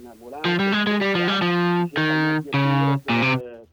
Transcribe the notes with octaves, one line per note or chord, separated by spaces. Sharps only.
F3
G3
G#3
G#3
G3
F3
G3
F3
D#3
C#3
A#2
C3